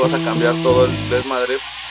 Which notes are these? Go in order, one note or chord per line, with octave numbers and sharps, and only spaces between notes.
E3
E3
G#1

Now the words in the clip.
vas a cambiar todo el desmadre,